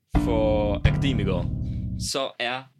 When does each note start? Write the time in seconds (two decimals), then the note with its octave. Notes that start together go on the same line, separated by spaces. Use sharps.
0.14 F1 A#1 E2 D4
0.84 D1 B1 F2 D3